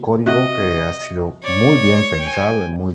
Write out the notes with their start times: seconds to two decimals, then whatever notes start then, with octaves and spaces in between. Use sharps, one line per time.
0.26 C3 F#4 D#5 F#6
1.44 C#5 D5
2.18 G5 G#5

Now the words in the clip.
código que ha sido muy bien pensado y muy